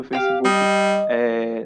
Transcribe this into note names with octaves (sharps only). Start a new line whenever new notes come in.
G4 F5
G3 D#5